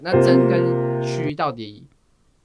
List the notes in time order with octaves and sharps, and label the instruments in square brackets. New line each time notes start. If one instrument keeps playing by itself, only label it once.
[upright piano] C3 A#3 F4 C5